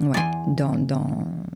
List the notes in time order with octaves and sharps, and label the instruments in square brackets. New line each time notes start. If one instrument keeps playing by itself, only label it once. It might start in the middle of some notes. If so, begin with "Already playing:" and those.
[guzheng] E2 C6 [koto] D5 G#5